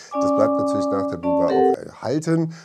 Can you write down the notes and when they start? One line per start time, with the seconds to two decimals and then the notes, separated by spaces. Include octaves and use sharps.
0.11 C#4 D5 G#5 D6
1.23 C#4 D5 A5
1.48 C4 G4 A4 A#4 F#5